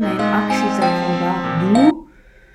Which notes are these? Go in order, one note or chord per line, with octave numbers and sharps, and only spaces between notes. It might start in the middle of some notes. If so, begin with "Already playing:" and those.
Already playing: A#2 G#3 C4 D#4 D#5
G#3 F5
C4 G#5
F3 G5
C4
A#2
D#4 F5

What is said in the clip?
mijn acties dat ik vandaag doe